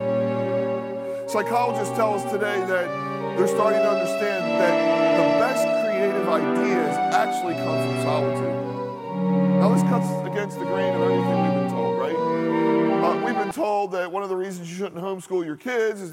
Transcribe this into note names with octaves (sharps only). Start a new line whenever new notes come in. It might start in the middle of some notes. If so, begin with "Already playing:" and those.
Already playing: A#2 G3 C#4 C#5
B2 A#3 C#4 A#4
G4
G4
F#4
C#3 G3 C#4 D5
A#4
E5
E3 A#3 D4
E3 G3 B3 D4
F#5
B2 G3 C#4 E5
C#5
B4
D3 F#3 C#4 A#4
B2 F#3 C#4 A#4
A#4
G4
A#4
E3 G3 A#3 B4
A#4
G4